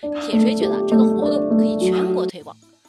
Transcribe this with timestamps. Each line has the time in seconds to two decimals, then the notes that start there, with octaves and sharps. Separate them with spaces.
0.03 D4
0.33 A3
0.61 G4
0.92 A3
1.21 D4
1.50 A3
1.81 F#3